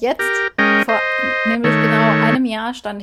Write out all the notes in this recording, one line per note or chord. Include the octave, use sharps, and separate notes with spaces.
G4 A#4
G#3 C#4 A#4 D#5 G5
C5 D#5
D#3 A3 C#5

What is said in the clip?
jetzt. Vor nämlich genau einem Jahr stand